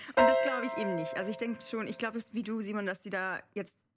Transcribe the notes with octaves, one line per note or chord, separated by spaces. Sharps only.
C5 E5 A#5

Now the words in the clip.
Und das glaube ich eben nicht. Also ich denke schon, ich glaube es wie du, Simon, dass die da jetzt